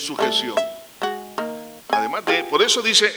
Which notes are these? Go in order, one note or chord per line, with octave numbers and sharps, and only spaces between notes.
G3 A3 A4
E5
G#3 F#4
D#3 A#3
C4 G#5
F4 G4 G#4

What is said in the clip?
sujeción. Además de, por eso dice